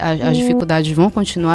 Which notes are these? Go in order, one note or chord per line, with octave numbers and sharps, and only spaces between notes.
B3